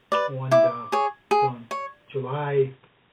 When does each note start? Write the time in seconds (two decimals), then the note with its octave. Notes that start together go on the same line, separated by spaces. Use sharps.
0.12 B4 D5
0.51 E4 D6
0.92 G#4 C#5
1.31 G#4
1.71 C#5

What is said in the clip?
on, uh, on July